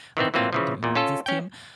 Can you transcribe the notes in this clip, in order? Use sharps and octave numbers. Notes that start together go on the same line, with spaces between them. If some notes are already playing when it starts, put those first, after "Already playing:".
D#3 E3 B3 C4
E3 F#3 A#3 C4 F4
C#3 E3 F3
E2 A#2
C#4 F4 A4
C#4 G5